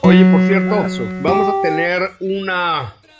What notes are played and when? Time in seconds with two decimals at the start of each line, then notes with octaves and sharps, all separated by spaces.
0.04 F#3
1.28 G4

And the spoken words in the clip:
Oye, por cierto, Paso. vamos a tener una,